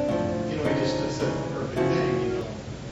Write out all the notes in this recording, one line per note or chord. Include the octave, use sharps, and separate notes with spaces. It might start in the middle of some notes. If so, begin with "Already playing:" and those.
Already playing: C4 D4
A2 F3
F2 D3 F3 C#4 D#4
D2 C#3 E3
E2 C#3 F3 E4 F#4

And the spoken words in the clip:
You know, he just says the perfect thing. You know,